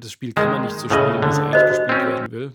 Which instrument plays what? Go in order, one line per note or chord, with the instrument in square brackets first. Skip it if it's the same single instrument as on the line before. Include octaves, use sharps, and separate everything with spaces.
[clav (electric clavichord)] D#3 G#3
A2 C#3 D#5
D3
[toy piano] F#4 C5 D#5
[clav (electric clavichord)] C4 C#4